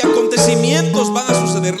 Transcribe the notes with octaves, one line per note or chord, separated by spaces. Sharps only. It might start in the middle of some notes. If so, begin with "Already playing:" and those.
D#4 F4 A4
E3 A4 A#4 D5 G#5
G#3
C2 E3 B3 F#4 D5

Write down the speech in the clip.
acontecimientos van a suceder.